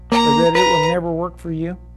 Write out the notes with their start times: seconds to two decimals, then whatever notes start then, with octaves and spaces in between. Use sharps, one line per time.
0.12 A#3 A#5
0.55 B4 A#5